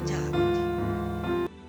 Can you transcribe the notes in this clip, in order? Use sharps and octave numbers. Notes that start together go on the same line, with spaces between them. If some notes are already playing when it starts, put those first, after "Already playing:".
Already playing: E2 D3 F3
G#2 E3 F4
G#2 E3
C3 F3 F4